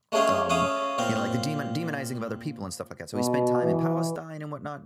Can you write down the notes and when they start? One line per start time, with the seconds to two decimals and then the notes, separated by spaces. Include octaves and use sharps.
0.12 G#3 A3 C#4 G#4 F5 G5
0.49 C#4 E5 F5 D6 D#6
0.98 A#2 C4 F5 G5
3.14 B2
3.63 E3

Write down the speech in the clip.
um, you know, like the demon, demonizing of other people and stuff like that. So he spent time in Palestine and whatnot.